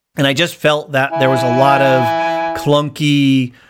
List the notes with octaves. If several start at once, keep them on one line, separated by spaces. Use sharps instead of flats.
E4 G#5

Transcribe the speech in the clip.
And I just felt that there was a lot of clunky